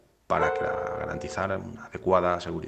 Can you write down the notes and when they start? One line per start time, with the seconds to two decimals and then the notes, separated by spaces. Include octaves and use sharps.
0.39 A4 A#4 C5 F#5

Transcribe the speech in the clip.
para garantizar una adecuada